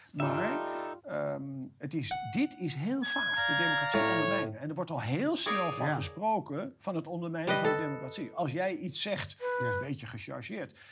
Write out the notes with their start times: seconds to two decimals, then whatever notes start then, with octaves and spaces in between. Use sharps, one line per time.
0.20 G3 D#4 F4 A4 E5
2.11 F#5
3.04 G#6
3.37 D5 F5 A#5
3.94 A2 C#5
5.46 G#4 A#4 C#5 D5 F5 G#5
7.47 G3 B4 D#5
7.65 A4
9.41 B4